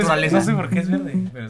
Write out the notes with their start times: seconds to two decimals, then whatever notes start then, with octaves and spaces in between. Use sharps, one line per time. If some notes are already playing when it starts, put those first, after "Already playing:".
0.17 C#5
0.31 E4
0.46 D3
0.59 A#2
0.72 F#3
0.93 C#4
1.14 F#3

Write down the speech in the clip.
naturaleza. No sé por qué es verde, pero